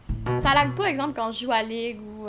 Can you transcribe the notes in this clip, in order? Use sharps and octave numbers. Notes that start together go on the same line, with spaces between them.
A2
B2
C#3
B2